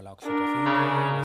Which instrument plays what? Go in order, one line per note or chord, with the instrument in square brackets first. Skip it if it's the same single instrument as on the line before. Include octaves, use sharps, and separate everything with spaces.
[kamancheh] D4 A#4
[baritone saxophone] C#3